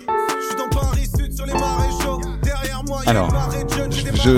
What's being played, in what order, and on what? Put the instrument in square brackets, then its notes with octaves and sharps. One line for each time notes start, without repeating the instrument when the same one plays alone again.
[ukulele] F#4 G#4 [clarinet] A4 [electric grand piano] A5
[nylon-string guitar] F2 A5
[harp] E4 G#4 F#5
D#2 C#3 A3 D6
D2 A2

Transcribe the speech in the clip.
Je suis dans Paris Sud sur les maréchaux. Derrière moi, y a Alors, Je